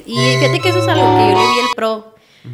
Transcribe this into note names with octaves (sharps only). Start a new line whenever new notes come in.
C3 C6 B6 C#7
A2 C#5 C6 E6
D4 F#4 F#5 A#5
B5 C#6 D#6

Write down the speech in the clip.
Y fíjate que eso es algo que yo le vi el pro